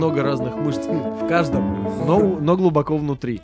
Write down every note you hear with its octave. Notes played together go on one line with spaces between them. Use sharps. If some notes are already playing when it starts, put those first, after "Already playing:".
E4
A3
A3
E4
C#4
A3
A3
E4
C#4
G2
G2
A3
E3
G2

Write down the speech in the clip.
много разных мышц. В каждом, но, но глубоко внутри.